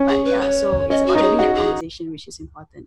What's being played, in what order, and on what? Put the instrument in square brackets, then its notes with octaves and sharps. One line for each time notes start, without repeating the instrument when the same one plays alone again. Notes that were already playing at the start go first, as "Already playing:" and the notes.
Already playing: [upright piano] C#4
[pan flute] G#4
B4
C#5
[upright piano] C#4 [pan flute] D#5
[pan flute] F#4
[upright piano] D#4 [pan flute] B4
[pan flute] G#4
[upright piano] F#4 [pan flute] G#4
[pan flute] G#4